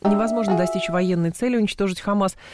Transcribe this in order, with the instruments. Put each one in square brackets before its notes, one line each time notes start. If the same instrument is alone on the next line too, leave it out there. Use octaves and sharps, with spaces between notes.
[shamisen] D4 D#4 G4 [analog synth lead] E5
[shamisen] F4 F#4 G#4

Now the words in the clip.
Невозможно достичь военной цели, уничтожить Хамас